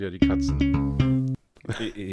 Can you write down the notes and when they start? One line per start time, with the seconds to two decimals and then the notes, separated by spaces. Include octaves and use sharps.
0.22 C#2 C#4
0.48 C#2
0.61 C#4
0.73 C#2
1.00 C3 C4